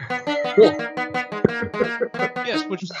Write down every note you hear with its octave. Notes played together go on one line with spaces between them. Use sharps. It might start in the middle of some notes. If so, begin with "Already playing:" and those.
B3
D4
B3
D#4
A#3
B3
B3
G#3
A#3
G#3
A#3
A#3
B3
B3
D#4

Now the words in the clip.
Cool. Yes, which